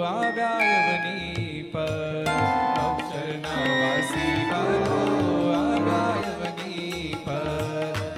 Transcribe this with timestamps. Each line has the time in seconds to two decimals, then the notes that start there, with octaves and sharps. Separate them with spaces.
0.23 A#6
0.60 G#5 C#7 D7
2.26 B3 C4 F5 A5 C6
3.54 C4 B5 A#6
4.13 E4 F#5 A5
4.54 A2 C3 G3 G4
4.90 D4
5.74 G#2 E3 F3